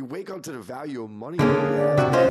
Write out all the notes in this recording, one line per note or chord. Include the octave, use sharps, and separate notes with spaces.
D3 A#3 C#4 G#4
D5
C3 F#4
C#4 F4 C5 D#5